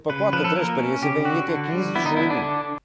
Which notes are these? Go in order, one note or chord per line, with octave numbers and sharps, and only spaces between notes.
C#3 B4
F3 B4
A4
A#3 A#4
C#4
C#3 G4
D3 F#4
D3
G3
B3 E4
D#4
D3 E4
D4
D3